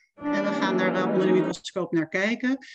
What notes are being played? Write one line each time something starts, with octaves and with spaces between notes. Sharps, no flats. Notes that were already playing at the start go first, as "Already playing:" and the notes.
E3 G3 A#3 C#4 D4
D#4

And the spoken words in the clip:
en we gaan daar uh, onder de microscoop naar kijken.